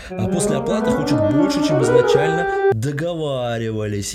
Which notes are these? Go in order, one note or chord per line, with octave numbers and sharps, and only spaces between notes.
F#3
G3
G#3
A#3
A3
B3
C#4
D4
D#4
D4
C#4
D4
D#4
F#4
A#4
B4
A#4
G#4
G4
G4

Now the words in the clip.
А после оплаты хочет больше, чем изначально изначально договаривались.